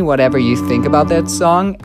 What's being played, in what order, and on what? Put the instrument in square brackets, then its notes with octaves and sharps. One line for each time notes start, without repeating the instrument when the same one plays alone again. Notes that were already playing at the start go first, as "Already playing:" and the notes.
[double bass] F#2 D4